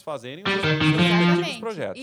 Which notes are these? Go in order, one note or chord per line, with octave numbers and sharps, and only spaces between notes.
G3
D#3
D#3
F3